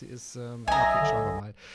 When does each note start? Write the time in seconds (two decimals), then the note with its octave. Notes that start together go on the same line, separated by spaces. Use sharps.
0.68 B1 D#5 E5 G#5 A#5
1.00 D3